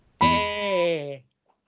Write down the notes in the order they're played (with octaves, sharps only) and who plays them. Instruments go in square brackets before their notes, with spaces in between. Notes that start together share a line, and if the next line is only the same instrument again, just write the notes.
[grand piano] E2 B5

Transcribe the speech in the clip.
Eh.